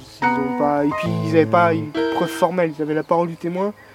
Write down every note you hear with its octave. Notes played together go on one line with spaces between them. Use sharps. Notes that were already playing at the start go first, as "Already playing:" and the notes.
B3 A#5 F#6 C#7
D#5 C6
A2
E4 A#4 G6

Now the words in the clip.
ils ont pas. Et puis ils n'avaient pas une preuve formelle, ils avaient la parole du témoin,